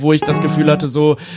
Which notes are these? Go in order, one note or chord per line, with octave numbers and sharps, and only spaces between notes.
G#4
D#3 F#3 F#4